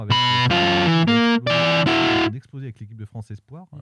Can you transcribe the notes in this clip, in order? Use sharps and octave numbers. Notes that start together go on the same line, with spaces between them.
B2 B5
F#2 F4
E3
A#3
E3 D5
E4 F#4